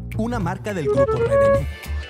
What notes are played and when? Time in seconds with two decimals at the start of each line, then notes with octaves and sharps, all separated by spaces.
0.85 G#4
0.96 C#5
1.07 A4
1.18 A#4
1.29 C#5